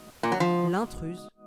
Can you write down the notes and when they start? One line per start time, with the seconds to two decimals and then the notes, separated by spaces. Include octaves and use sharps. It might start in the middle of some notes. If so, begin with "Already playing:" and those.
0.23 A#2
0.32 F#3
0.40 F3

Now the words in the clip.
L'intruse,